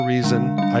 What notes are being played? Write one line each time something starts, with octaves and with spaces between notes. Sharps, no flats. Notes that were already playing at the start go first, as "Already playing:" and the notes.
Already playing: F5
D3 G#3 D4
G3 D4 F5